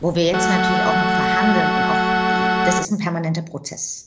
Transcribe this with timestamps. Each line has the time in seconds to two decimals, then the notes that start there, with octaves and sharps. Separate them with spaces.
0.34 F#3 A3 F#4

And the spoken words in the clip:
wo wir jetzt natürlich auch noch verhandeln und auch, das ist ein permanenter Prozess.